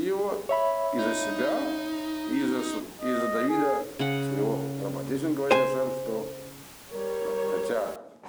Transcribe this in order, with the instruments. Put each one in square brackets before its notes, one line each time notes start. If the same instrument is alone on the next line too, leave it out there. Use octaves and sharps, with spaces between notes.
[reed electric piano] C#5 E5 B5
[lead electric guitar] D#4
[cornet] D#5
G#4
[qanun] C#3 F#5
[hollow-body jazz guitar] C5 G#5
[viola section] G3 C#5 [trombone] A#4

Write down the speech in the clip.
его и за себя, и за, и за Давида, своего раба. Здесь он говорит Ашем, что э, хотя